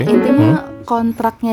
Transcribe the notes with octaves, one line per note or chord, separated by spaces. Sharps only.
G#3
F#3
A3
C#4